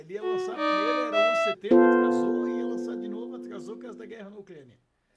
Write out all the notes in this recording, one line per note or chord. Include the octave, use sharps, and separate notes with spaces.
F#4
D#4 D5
E5
B3 F4 A4 C5